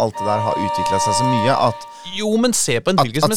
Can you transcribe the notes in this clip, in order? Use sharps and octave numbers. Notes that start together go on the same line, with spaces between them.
D5 A#5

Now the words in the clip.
alt det der har utvikla seg så mye at Jo, men se på en hvilken